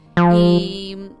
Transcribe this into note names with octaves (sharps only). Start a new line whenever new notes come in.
F3